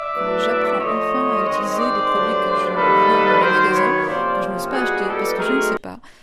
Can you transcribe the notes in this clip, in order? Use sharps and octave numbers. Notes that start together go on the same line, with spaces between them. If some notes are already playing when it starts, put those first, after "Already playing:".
Already playing: D5 E5
A2 F#3 B3 D4
D3 F3 A3 C#5 D#5
D#3 G#3 C4
C5 D5
G2 D3 F#3 A3 D4
G#2 D#3 G3 A#3 D#4 A4 B4
D#3 F#3 A#3 A#4 C5
B4 C#5
C3 F3 A#3 C#4 C5 D5
A#2 G3 B3 D#4 F#4 G#4
G4 A4
B2 F#3 A3 C4 D#4 G#4 A#4